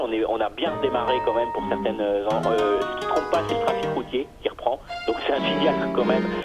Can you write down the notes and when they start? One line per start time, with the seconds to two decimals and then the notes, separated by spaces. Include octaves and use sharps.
0.66 A2 D#4 A4 D5 D#5
1.08 A#5
1.58 G2 G#3 C#4
2.30 E2
2.43 F4
2.58 D#4
2.81 F#4
3.01 G#4
3.16 B4
3.34 G#2
3.49 A#3
3.68 G3
3.83 D#3
4.88 F5
5.35 D#3 F#3 G3 A3 C#4 E4
5.96 F#3 G#3 D#4 F4 A#4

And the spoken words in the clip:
On est on a bien redémarré quand même pour certaines. ce qui trompe pas, c'est le trafic routier qui reprend. Donc c'est un signal quand même.